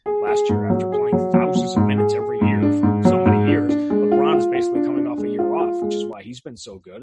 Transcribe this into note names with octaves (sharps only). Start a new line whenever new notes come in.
G#4
G#4
G#2
F#3
G#4
F#3
F#3
F#3
G#2
G#4
G#4
G#2
D4
G#2
F#3
G#2
D4
D4
G#3
F4
F4
F4
D4
D4
G#3
F4
F4
G#3